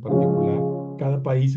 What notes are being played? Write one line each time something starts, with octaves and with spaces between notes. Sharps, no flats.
C#3 F3 G#3 C#4